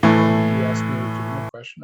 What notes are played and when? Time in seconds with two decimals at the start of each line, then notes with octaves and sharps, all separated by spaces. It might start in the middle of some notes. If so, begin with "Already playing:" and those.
0.03 A2 E3 A3